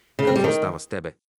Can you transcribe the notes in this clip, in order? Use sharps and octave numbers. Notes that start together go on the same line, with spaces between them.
C#3
C4
G3
D#3